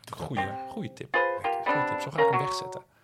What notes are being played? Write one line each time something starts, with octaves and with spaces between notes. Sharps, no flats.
C4 G4
F4 G#4 B4 C5
A#3 F4 G4
G3 B3 C4 D4
C#4 A#4 F5 A#5
F#3 F#4 C#5